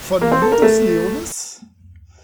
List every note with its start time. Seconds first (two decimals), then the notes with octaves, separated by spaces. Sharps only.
0.21 A#3
0.32 C4
0.42 A4
0.52 A#4
0.62 A3